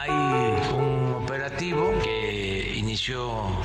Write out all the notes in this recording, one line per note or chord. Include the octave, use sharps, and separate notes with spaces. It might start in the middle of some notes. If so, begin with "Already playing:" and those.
F#4
A4
G#4
G#4
A4
A4
B4